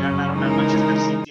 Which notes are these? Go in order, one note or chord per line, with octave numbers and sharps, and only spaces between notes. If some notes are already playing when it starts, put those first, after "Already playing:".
Already playing: F#2 C#3 F#3 C#4
C#3 E3 G#3 D#4 A#4